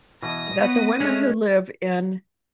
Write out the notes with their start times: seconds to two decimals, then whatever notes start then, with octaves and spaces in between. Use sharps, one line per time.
0.23 B2 E3 B3 D#6 A#6
0.62 B3 B4 C#5
1.00 G#3 A3 C#4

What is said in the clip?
that the women who live in